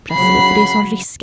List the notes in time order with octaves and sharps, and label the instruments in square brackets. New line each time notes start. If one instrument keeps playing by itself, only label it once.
[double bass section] C#3 F#3 [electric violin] B5 C7